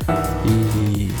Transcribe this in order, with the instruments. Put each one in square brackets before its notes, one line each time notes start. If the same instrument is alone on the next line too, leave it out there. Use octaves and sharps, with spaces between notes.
[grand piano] G2 D#3 E3 E5 F#5 E6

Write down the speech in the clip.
Y,